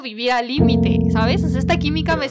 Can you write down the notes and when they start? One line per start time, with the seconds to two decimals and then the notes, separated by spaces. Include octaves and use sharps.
0.58 C2 F2 A3 A#3